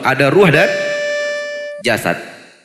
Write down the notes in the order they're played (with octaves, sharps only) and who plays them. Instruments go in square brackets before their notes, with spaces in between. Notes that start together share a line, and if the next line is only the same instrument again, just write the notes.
[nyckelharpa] D5